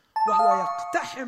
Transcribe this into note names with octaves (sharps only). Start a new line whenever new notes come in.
A5
D#6
F5
C#6